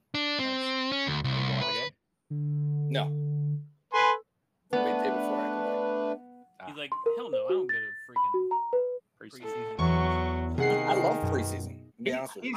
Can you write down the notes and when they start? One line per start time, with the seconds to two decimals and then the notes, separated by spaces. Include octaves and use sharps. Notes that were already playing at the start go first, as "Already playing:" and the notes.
0.14 D4
0.39 C4
0.92 C#4
1.07 D2
1.24 C2
1.61 B4
2.30 D3
3.94 A4 B4 G#5 C6
4.73 A3 B3 D4 B4
6.92 C6
7.06 A#4
7.33 C5
7.49 F#4
7.69 A6
8.16 B5
8.34 F#4
8.51 A#5
8.73 B4
9.42 A4
9.79 E2 F#3 C#6
10.58 C3 D#3 G#4 F#5 C7
11.22 F#2 B2